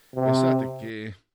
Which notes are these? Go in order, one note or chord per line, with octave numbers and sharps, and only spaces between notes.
C3